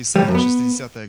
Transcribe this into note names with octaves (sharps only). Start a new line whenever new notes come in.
G3
A2
F#2
B3